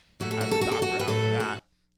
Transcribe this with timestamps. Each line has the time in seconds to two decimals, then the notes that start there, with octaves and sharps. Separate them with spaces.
0.20 A2 F#3 A3 F#4
0.31 A4
0.41 F#4
0.51 A4
0.61 F#4
0.72 A4
0.82 F#4
0.99 B4
1.08 A2 F#3 A3 A4
1.40 F#4